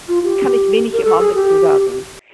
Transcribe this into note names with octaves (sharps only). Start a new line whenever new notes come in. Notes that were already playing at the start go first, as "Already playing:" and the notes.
F4
G4
A#4
A4
G#4
G4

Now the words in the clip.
kann ich wenig im Augenblick zu sagen.